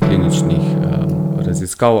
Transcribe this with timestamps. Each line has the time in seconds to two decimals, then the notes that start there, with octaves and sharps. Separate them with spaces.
0.02 D3 E3 F#3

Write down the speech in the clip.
kliničnih um, raziskav,